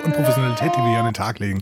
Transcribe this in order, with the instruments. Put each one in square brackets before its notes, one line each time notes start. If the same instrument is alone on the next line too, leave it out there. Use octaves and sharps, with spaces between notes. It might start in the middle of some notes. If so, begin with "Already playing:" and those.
Already playing: [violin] D4
[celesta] D5
[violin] D#4 [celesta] D#5
[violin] F4 [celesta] F5